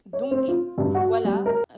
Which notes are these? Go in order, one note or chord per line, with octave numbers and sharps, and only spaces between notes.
C#5
C4
F4
G2
F#4
G3
A#4